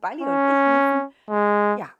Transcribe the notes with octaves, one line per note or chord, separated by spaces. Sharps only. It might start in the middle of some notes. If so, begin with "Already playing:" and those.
C#4
G#3